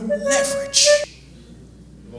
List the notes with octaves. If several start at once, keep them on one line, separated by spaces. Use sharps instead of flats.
D5
C#5
D5